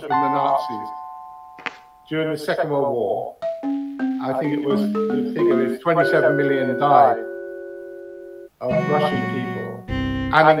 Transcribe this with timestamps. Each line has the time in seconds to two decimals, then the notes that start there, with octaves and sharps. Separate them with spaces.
0.10 F#5 A5 C6
3.42 E5
3.63 C#4
3.99 C4
4.44 D4
4.70 G#3
4.95 A4
5.10 B3
5.39 F4
5.51 A#3
6.00 F4 G4 C#5 F#6
8.71 C#3 E3 F#3 G#3 F#4
9.12 A#2 G#3 A#3
9.89 G1 C2 G2 C4